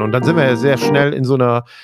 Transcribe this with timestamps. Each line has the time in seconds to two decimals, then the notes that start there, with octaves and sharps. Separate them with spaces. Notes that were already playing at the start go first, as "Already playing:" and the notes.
Already playing: G4
0.22 A2 F3 A#3
0.81 D3 G3 A#3 A#4